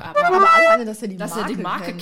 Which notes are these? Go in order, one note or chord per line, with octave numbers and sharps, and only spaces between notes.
D5
F5
F#4
G4
E5